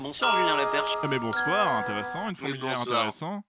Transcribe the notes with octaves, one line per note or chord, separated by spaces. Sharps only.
G#4 D#5 A#5 D6 F6
B3 F6 G#6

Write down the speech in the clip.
Bonsoir Julien Laperche. Ah mais bonsoir, intéressant, une fourmilière intéressant.